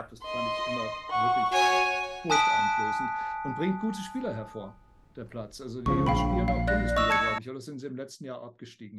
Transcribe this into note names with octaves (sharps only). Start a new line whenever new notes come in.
D#5 C6
F#5 C#6
F#4 C#5 G#5
G#5 A5 D#6 F#6 B6 D7
C#2 C#3 F3 C#6
A#1 F5 G5 B5
F5
D5 F#6 A#6
D#5 C#6 E6
A5 G#6 C#7